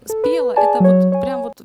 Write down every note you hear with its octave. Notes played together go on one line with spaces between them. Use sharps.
A4
B4
G#4 D5 G#5 A5
F#3 C#5
C#5 G#5